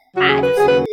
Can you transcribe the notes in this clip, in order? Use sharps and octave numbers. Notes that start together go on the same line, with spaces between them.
D#2 C#3 F#3 F#4
G#4
B4
D#2 C#3 F#3 G#4
B4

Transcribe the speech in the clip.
把就是